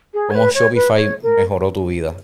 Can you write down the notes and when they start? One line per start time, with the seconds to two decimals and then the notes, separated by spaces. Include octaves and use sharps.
0.13 G#4
0.30 C#5
0.35 B4
0.54 C#5
0.75 B4
0.95 C#5
1.23 A#4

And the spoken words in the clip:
cómo Shopify mejoró tu vida.